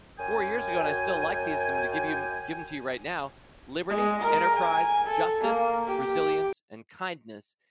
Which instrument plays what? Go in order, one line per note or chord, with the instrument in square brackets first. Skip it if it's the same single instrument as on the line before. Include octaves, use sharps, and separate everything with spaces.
[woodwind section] F#2 G5 G#5
[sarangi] G#3
A#4
G#5
A4
A#3
G4